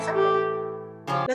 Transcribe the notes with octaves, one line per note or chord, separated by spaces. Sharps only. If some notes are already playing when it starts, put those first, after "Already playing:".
Already playing: A2 E3 A3
G4
C#3 F3 C#4 G4